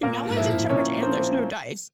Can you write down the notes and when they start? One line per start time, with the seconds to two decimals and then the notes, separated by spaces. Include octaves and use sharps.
0.03 A#2 A#3 A#4
0.37 F3 E4 E5
0.69 A#2 C#4 C#5
1.03 F3 C4 C5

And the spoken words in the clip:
No one's in charge, and there's no dice.